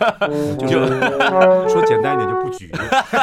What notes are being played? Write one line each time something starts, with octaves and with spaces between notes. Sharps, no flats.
D3
C3
C#3
F#3
A4
F#4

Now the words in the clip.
就是说简单一点就不举，